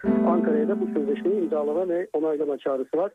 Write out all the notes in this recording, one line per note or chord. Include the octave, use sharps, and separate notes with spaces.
G3 A3 B3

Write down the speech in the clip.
Ankara'ya da bu sözleşmeyi imzalama ve onaylama çağrısı var.